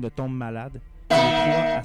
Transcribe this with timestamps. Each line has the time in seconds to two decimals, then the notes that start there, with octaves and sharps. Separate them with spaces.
1.10 D#3 A#3 E5